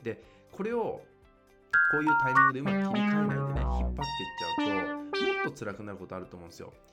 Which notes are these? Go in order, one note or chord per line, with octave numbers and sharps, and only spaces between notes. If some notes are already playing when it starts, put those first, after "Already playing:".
F6 G6 G#6
A#5 F6
C#6 D6 F#6 A#6
G3
G#3
C#3
B1
A#5
A#5
D4
G4